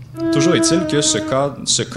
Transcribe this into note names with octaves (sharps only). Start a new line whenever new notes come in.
E4
D#4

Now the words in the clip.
Toujours est-il que ce cas,